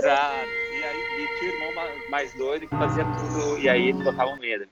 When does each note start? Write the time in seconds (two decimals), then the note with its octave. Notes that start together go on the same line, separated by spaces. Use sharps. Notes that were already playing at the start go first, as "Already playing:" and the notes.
0.30 A#4 C7
2.71 B1 G2 D#3 D#6
3.63 C#3 F#3 G#3
4.00 A6